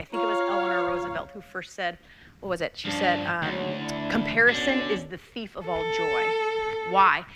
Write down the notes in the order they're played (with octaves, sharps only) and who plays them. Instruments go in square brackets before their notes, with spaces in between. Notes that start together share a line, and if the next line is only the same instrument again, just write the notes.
[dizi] F4 [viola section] C#5 F5 [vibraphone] A#5 C#6
[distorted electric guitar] G2 F3 [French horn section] D4
[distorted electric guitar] D2 [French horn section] G#2 C3 F#3
[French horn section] D4 E4
[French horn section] B2 C#4 D4 [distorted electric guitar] D3
[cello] A4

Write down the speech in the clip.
I think it was Eleanor Roosevelt who first said, what was it? She said, um, comparison is the thief of all joy. Why?